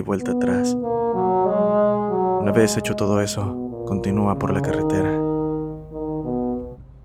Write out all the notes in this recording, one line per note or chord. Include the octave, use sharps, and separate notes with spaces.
B3
A#3
F#3
G#3
F#3
G#3
G#3
B2
A#2
C#3
D#3
D#3
B2